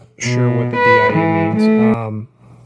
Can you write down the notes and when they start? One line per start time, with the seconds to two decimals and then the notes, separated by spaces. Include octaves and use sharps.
0.25 B2
0.76 B4
1.13 E3
1.56 A3